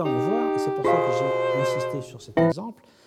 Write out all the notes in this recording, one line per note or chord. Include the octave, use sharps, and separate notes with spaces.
D#4 G4
B2 F4 G4 G#4 C5 F5
E3 F3 E4 B4 E5 G5